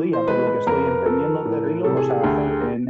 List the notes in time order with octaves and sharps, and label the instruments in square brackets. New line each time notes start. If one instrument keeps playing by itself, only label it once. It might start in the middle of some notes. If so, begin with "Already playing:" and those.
Already playing: [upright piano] E3
[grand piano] C5
[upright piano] G#3 [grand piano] B4
[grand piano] B4
[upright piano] F2 [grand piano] A#4
[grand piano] B4
[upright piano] F3 [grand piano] A4
[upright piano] A2
[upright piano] C3 [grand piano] A4
[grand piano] G#4
G4
[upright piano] D2 [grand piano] G#4